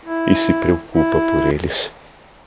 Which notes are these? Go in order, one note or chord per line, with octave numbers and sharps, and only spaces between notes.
E4
E4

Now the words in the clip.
e se preocupa por eles.